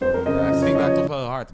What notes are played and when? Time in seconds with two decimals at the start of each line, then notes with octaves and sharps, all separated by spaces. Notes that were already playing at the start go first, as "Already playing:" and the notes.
0.01 F2 C5
0.14 A#4
0.26 C#3 D#5
0.39 D#5
0.50 F3 D#5
0.62 C#5
0.75 F3 D#5
0.87 C#5